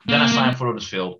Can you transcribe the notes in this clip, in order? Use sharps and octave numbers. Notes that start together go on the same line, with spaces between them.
A#3
A#3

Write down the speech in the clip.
Then I signed for Huddersfield.